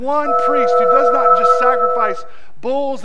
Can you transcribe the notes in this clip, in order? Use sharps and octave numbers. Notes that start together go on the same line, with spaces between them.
B4 E5 F5 E6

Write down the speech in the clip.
one priest who does not just sacrifice bulls